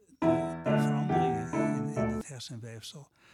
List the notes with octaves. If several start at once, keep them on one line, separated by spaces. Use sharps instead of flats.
E2 E4
D3 A3 D4
E2 G4
D3 A3 D4 E4 A4
D2 A4 D5